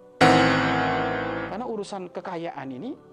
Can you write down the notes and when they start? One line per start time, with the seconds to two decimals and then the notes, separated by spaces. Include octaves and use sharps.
0.21 A1 D#3 E3 C4 F#5